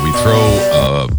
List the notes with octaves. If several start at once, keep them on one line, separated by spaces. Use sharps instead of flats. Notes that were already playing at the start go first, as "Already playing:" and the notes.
Already playing: F#4
B2 D5
B3
G3